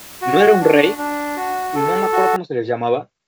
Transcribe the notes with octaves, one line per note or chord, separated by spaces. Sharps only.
F#4
D4
D4
F#4
A4
F#4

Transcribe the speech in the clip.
No era un rey, no me acuerdo cómo se les llamaba,